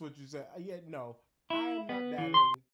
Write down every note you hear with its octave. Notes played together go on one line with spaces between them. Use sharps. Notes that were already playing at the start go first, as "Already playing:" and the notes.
E4
B3
E3
C6